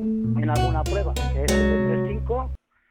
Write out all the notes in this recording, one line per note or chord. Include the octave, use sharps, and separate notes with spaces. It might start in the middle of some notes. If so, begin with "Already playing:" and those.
Already playing: A3
A#2
C2 F#4
C2 F4
C2 B3
F#3 G#3
C3
C2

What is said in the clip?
en alguna prueba, que es 33.5,